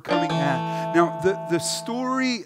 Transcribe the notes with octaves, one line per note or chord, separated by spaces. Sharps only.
F3 D4 F4
E3 A3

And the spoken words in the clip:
coming at. Now, the, the story